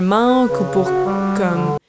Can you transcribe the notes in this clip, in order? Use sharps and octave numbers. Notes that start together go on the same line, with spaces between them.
B4
C#3
C#3
F#4
G3
D3